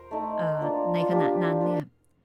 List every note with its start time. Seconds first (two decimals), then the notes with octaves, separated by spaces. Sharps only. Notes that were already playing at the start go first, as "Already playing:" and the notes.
Already playing: A#4 C5
0.11 A3 D#4
0.61 A#3 D4 F4
1.00 F4
1.12 A#3 D4 F4 G4
1.61 A#3 D4 F4